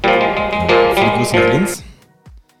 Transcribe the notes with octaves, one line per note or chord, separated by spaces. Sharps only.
A#2 F3 G3
G#3
G#3
G#3
A#2 F3 G#3 A#3
G3
G#3
A#2 F3